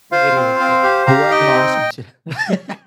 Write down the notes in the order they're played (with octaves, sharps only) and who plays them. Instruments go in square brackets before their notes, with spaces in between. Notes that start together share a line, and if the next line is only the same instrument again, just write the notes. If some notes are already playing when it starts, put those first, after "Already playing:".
[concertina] F4 C5 F5
C4
C4
G4
G4 F5 A#5
D#4 D#5 G5
C4